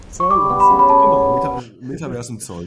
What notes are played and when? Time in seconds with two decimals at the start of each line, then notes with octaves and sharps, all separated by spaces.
0.20 C#6
0.31 G3 D6
0.50 B3
0.60 B5
0.70 C#3
0.79 B5
0.90 C#3 A5